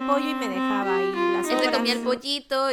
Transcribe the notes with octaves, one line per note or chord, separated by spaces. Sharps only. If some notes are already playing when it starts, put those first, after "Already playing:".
Already playing: C4
C4
G4
F4
D#4
A#3